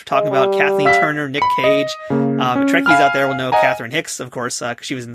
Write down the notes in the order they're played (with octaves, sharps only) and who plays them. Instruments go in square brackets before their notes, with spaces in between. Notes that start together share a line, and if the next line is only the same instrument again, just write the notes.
[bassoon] G#3
G3
[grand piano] F5 E6 B6
[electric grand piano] B5 C#7
D#5
C#3 A#3
C#4
F5 G#5 B5 F6
D#5 F#5 G#5 A#5